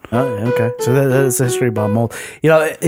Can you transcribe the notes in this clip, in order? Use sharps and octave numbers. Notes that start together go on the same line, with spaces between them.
B4
B4
A4
F#4
F#4
B4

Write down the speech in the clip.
Oh, okay. So that, that's the history about Mould. You know,